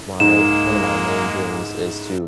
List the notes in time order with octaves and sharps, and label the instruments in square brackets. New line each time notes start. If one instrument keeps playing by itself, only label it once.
[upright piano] G#2 [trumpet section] G#3 A#3 [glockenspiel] E7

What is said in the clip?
my one of my main dreams is to